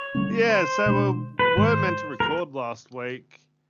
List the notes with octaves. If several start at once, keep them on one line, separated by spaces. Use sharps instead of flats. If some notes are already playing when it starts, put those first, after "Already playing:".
Already playing: C#5
D3 G3 A#3 C#4
C5
B2 G#3 B3 D4
B4
G#2 D#3 G#3 C5
A#4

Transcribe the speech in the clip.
Yeah, so we were meant to record last week.